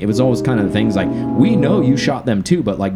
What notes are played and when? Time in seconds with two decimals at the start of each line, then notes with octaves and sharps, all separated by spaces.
0.11 G#3 D#4 G4
0.35 G#3
0.58 G#3 C#4 E4
0.82 B2 C#4 E4
1.06 B2 A#3 C#4
1.29 B2 B3
1.53 B2 A#3
1.77 G#3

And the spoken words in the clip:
It was always kind of things like, we know you shot them too, but like